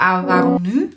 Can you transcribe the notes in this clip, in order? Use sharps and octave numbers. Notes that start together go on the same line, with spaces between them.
A#2 F#3 B3 C#4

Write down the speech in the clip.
A, waarom nu?